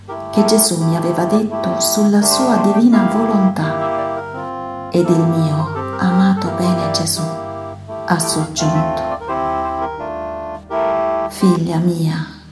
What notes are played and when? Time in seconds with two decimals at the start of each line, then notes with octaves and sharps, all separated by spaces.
0.09 A3 E4 G4 A#4
0.37 A4
0.44 A#4
0.80 A3 E4 G4
1.32 D5
1.50 A3 E4 G4
2.21 A3 D4 G4 A#4
2.30 C5
2.38 A#4
2.56 C5
2.74 G5
2.92 A#3 E4 G4 F5
3.62 A#3 E4 G4 F5
3.81 E5
3.98 D5
4.16 A#4
4.33 C4 F4
4.98 A#4
5.04 A#3 E4 G4 A4
5.58 C5
5.66 A#4
5.75 C4 G4 A4
5.92 A#4
6.10 A#4
6.36 A4
6.45 A#3 E4 G4 A#4
6.62 C5
6.80 D5
7.16 A#3 E4 G4
7.87 A3 E4 G4
8.23 G5
8.40 F5
8.57 A3 C4 F4 F5
8.75 E5
9.10 D5
9.20 A#4
9.28 C4 E4 G4 C5
9.64 C5
9.81 A#4
9.99 A3 D4 F4
10.70 A3 E4 G4 A#4
11.40 G4 C5